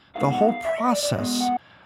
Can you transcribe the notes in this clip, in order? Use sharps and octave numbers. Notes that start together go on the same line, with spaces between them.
G2 D#3 G#3 B3 F5
F#5
F5
E5
D#5
D5
D5
B1 B2 G#3 B3 D#5
F#5